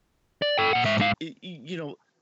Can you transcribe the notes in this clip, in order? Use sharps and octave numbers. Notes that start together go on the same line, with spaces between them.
D5
A4 G5
A#2 F#5
G#2 E5
G#2 F5